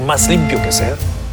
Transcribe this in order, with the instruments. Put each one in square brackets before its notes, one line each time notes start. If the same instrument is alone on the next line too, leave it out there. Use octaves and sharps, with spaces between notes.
[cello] A3 F5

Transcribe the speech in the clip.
más limpio que sea?